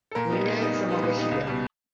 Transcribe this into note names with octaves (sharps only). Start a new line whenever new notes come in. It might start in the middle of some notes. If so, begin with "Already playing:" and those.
A4
A#2 A#4
G3 B3 D#4
A#2
G3 B3 D#4
A#2
G3 B3 D#4
A#2 B4
G3 B3 D#4
C#2
B2 G3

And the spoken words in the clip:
меняет самого себя.